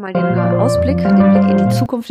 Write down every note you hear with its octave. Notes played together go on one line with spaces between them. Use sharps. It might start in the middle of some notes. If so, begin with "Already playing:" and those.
F3 C5 F5
A#2
D5
F3
C5
F3 D5
F2
F3
G3 C5 F5
G2 D5
G3 C5 F5
G3 C5 F5
A#2 F5